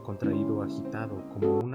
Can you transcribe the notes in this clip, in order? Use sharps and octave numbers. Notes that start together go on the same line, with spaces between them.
D3 G#3 C#4 E4
G#3 C#4 F#4 A4